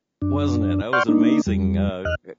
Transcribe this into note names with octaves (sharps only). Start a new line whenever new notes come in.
F#2 D4
D5 F#5 C6 C#6 F6 G6
A#3 D4 D#4
F2 G3
E2 D#5 F6 F#6